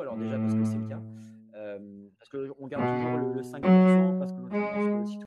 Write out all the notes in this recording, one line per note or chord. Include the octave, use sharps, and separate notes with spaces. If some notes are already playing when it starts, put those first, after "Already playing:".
A2
B2
F#3
G#3